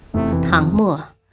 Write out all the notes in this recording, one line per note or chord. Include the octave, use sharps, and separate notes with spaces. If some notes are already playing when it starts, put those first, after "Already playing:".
F1 E2 C3 A3
E3
F3